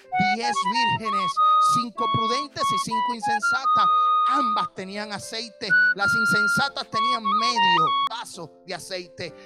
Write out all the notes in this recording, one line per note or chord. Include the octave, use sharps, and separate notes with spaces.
F#5
G#5
C#6
B5
A#5
C#6
D#6
C#6
D#6
C#6
C#6
B5
G#5
F6
D#6
F#6
F6
C#6
C#6
D#6
C#6
A#5
D#6
C#6